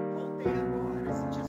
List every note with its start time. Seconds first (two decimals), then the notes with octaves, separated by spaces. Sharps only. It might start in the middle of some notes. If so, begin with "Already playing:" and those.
Already playing: D#3 G3 A#3
0.45 C2 B2 F#3 B3
1.06 F2 C#3 F3 A3 D4